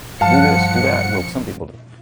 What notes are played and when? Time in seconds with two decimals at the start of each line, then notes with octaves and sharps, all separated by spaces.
0.21 G2 F3 F5 F#5 A5 C#7